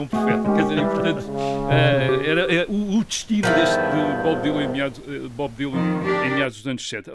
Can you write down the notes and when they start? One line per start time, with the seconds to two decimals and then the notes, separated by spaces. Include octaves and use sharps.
0.13 B2 A3 F#4 G#4
0.45 D#3 G#3 C#4 G4
0.75 E3 G3
1.26 C#3
1.71 C3
2.09 G4
3.43 E2 G2 D#3 F3 E4
5.72 F2 D#3
6.04 D4 G4 A#4